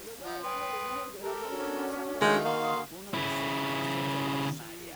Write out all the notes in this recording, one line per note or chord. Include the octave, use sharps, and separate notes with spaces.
F3 F#5
B4 G5 C6 D#6
G4 A4 A#4
C#4 D4 F#4
D#3 G#3 A3 F4 G#4
A#3 F#4 F5 G#5 C6 D#6
C#3 E4